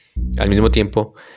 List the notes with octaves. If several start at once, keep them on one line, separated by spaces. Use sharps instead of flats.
B1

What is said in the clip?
Al mismo tiempo,